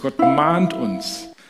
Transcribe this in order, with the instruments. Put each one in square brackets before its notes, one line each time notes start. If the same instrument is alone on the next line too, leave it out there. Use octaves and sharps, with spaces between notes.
[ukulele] E4 F5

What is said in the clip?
Gott mahnt uns,